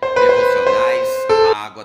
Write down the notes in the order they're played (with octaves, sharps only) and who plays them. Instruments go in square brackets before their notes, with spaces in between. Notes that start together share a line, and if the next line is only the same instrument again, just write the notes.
[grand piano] C5
B4
C5
C5
A4